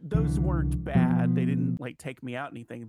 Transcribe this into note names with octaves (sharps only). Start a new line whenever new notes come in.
C2 D3 E3
B2 F3 B3